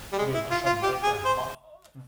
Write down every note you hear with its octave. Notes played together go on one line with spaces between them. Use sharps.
G3
G#3
E4
F4
F4
G4
G#4
C5